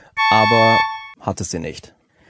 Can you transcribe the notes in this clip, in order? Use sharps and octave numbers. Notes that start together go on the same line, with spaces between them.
A5 C#6